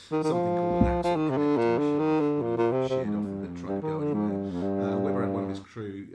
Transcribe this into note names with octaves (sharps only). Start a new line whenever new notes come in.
D#3
D#3
F3
F3
D#3
C3
D3
A#2
D3
D#3
D3
A#2
A#2
C3
C3
G#2
G2
F2
G2
D#3
D3
G#2
G2
F2
G2